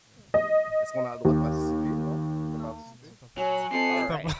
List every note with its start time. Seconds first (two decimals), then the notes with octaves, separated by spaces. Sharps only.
0.34 D#5
1.25 D#2
3.38 F#3 C#5 G#5
3.72 F3 C4 A4 C7